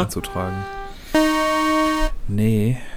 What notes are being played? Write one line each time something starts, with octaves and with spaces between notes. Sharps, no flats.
G4
D#4 C#6